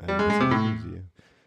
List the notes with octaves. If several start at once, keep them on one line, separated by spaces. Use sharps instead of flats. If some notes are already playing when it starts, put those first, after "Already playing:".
G3
G#3
G#3
C3
A2